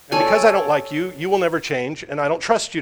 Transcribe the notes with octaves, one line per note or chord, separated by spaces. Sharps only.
A4 C#5 D5 G#5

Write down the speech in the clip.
And because I don't like you, you will never change, and I don't trust you